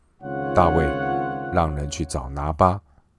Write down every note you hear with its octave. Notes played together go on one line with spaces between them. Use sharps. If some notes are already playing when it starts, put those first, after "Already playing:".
C#2 D#3 C4 F4 C#5 F#5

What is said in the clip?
大卫让人去找拿巴，